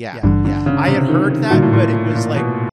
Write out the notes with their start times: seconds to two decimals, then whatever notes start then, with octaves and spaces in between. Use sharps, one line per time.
0.23 G#1 G2 D3 E3 G3
0.45 D3
0.66 C#3
0.88 C3
1.09 D#3
1.30 D#3
1.51 A#2 D3 G3 A#3 D#4 F#4
1.62 A2
1.73 A#2
1.93 A2
2.15 A#2
2.36 B2